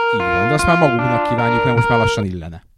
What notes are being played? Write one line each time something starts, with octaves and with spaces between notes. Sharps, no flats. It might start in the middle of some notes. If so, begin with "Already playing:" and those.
Already playing: A#4
F4
F4
D4
A#4
A#4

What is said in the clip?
Így van, de azt már magunknak kívánjuk, mert most már lassan illene.